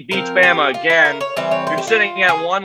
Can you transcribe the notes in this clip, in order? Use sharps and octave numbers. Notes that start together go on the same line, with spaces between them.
F3 C4 A#4
G4
F4
E4
A#4
C#5
E3 G3 C4 E5
C#5
C5
G4
F4
G#4